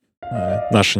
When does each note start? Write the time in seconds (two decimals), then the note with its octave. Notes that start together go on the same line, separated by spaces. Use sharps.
0.23 F5
0.35 D#5
0.48 D5 F5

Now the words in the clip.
Э, Наша